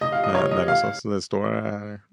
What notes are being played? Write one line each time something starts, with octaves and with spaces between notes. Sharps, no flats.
D#5
F5
D#5
C#5
D#5
F5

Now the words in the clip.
Eh, der også. Så det står eh,